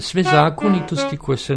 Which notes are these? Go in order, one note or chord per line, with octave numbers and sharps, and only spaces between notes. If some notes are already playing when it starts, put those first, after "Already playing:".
F#4
E2 D3 F#3 D4
C#4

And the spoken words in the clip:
sve zakonitosti koje se